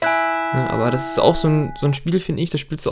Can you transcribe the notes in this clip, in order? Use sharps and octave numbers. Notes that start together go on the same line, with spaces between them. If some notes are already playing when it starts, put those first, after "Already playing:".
E4 G#5 F#6 B6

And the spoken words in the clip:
Ne, aber das ist auch so ein, so ein Spiel, finde ich, das spielst du